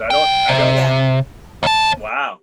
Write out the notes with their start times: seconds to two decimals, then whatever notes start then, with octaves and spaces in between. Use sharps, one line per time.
0.10 B1 G5
0.48 C3
1.63 D#2 A5